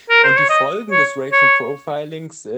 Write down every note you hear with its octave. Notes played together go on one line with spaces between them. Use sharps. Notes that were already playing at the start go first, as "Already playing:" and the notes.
A#4
C5
C#5
D#5
C#5
C#5